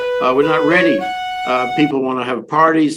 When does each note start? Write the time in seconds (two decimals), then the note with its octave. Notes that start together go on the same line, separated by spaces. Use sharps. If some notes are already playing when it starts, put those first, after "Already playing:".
Already playing: B4
0.42 B4
0.71 C#5
1.00 F#5